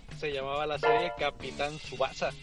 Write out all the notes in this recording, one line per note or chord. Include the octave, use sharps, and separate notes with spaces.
A#4 D5 F5 A5 B5